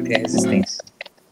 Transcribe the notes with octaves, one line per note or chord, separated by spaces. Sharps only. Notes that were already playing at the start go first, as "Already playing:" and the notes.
Already playing: B2 F#3 C4 E4
A2 F#3 C4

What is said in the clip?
criar resistência.